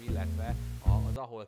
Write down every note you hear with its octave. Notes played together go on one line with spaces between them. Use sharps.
E2 A3
A#1
C#2 A2